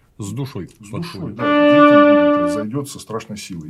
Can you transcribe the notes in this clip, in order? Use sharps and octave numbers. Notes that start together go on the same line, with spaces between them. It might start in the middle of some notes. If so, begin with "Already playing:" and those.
D4